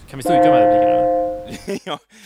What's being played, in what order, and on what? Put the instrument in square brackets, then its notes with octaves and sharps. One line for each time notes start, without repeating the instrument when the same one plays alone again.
[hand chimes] D#4 C5 F5